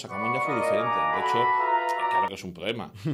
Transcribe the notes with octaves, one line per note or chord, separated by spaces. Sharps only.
B4 D5 F#5 C#6
F4 A#4 D5 D#5
D4 F4 A#4 G#5 A#5 D6
F#4 A4 B5
F4 B4 E5 A#5
F#4 D5 A#5